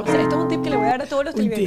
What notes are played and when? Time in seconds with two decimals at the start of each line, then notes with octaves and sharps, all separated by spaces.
0.06 F2 C3 D#4 F4 C6
0.71 G#4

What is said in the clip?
no sé, esto es un tip que le voy a dar a todos los televidentes